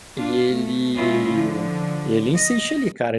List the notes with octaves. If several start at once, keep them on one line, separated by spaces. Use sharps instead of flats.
D4 F4
A3
B2 G#3 C#4 E4 F4
D3 F3
D#5